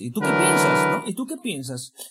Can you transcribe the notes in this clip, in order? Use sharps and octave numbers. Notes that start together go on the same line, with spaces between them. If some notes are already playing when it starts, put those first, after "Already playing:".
D3 E3 F#3 A#4 B4